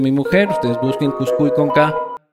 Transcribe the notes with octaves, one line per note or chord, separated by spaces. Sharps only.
A#4
D#5 A#5
F4
G#4 D#5
F#4
B4 D#5
B4
D#5 G#5 B5
A#4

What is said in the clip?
mi mujer, ustedes busquen Cuscuy con K